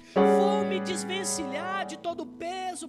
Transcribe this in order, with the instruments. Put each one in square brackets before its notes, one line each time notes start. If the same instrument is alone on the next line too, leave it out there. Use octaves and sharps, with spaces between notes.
[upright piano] G3 C#4 G#4 C#5 D5 F#5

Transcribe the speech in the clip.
Vou me desvencilhar de todo peso,